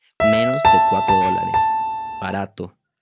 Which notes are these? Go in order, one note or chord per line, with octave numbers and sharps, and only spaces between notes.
E5
A5
A5
A5